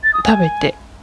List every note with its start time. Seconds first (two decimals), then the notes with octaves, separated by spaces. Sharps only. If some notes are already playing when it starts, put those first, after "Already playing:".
0.03 A6
0.14 D#6
0.24 G#5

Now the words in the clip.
食べて